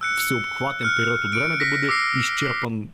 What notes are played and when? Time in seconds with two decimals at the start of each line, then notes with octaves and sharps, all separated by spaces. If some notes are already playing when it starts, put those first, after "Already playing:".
0.01 E6 F#6 C#7
0.81 F6 F#6 C#7
1.33 C#7 D7
1.60 A#6 B6
1.89 D6 E6 A#6 C7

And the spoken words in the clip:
всеобхватен период от време да бъде изчерпан